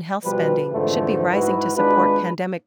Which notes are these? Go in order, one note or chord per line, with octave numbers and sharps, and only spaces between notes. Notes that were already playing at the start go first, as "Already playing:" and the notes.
B2 F3 G3 B4
F2 G#2 D3 E3 A3 C5
G#2 E4 F#4 B4
G#1 G#3 D4 F4 B4